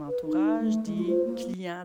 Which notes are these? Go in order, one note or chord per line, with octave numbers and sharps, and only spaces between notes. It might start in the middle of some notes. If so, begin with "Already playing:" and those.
B4
D#4
A3
G#3
F4
C5
A#3